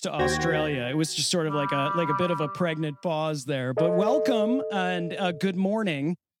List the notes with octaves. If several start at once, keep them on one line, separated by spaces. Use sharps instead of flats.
D#2 F#4 C5 G5 G#6 A#6
G3
A4 D#5